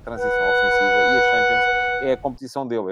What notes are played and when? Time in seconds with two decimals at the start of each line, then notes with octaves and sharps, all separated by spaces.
0.17 B4 F#5